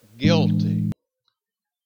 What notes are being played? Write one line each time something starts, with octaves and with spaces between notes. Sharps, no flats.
A2 E3 G#3 D4